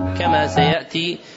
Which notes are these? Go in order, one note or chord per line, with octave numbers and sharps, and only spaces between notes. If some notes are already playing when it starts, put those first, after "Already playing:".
Already playing: F#2
B3 G#5
E3 F#5